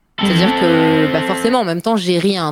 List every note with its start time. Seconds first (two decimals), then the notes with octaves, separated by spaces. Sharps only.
0.19 C4 A4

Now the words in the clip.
C'est-à-dire mhm. que bah forcément, en même temps, j'ai rien.